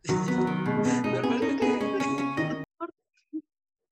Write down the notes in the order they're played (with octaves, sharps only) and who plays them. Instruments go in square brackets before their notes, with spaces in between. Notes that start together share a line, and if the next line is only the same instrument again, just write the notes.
[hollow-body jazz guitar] D#3 [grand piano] F#3
[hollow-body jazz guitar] B3
[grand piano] F#3
[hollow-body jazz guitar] D#3
[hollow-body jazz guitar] B2 [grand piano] G#3
[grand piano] G#3
[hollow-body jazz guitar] B2 [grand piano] B3
[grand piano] G#3 [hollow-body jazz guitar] D#4
[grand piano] B3 [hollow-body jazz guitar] G#4
[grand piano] C#4 [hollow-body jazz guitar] D#4
[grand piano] B3 [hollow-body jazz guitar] G#4
[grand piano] G#3 [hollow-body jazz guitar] C#4
[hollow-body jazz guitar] C#4
[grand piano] C#3
[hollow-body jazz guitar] C#4
[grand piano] D#3 [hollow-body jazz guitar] D#5